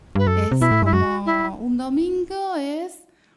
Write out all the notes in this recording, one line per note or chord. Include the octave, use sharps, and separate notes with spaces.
G2 B4
F#2 A4
C3
B2 E4
A2
G2 E4
F#2 F#4
E4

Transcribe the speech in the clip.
Es como un domingo es